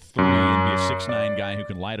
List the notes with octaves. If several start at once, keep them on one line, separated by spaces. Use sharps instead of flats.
F#2
D5